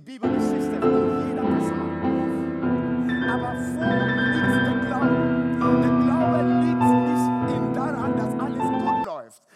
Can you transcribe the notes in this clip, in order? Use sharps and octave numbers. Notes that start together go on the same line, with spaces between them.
D2 D3 F3 A3 C4
D2 D3 F3 A3 C4 E6
F2 E3 G3 C4
F2 E3 G3 C4
E2 C3 F3 B3 F6
A6
E2 C3 F3 B3 G6
C2 C3 G3 B3 G6
A6
G6
A6
G6
A6
G6
C2 C3 G3 B3 A6
G6
E2 C3 E3 B3 F6
E2 C3 E3 B3 D6
B2 B3 F5
F5
B2 B3 A5
D2 C3 E3 B3
D2 C3 E3 B3
A2 F3 C4 A5
G5
A5